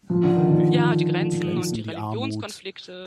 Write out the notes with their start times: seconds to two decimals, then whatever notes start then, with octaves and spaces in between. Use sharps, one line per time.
0.10 F3
0.23 D3
0.36 D#3
0.48 D3